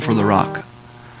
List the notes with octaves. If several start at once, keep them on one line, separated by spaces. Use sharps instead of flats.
D#3
G#3
G3